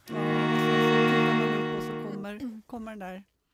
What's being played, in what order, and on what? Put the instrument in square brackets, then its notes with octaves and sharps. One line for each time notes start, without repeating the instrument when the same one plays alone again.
[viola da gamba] D#3 A#3 F#4